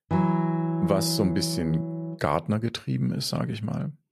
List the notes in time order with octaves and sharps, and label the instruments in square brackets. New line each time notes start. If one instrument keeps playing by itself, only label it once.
[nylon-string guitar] E3 F#3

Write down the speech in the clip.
was so ein bisschen Gartner getrieben ist, sage ich mal,